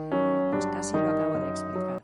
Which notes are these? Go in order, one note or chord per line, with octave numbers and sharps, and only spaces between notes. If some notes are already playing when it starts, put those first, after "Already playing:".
Already playing: D#3
F#3 C#4
G2 D4
D#3 D#4
F#2
F#3